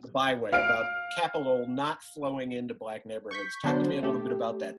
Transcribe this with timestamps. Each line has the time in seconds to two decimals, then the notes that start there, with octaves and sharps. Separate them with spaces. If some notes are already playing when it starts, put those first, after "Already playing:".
0.52 F5 F6 D7
3.31 C#6 G6 B6
3.64 D3 F#3 B3 D4 F#4 C5
4.03 A3 G4